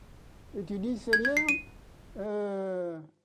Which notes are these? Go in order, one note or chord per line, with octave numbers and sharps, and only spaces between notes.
G#6
G#6
C7
D#7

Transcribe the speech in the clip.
Et tu dis, Seigneur, euh,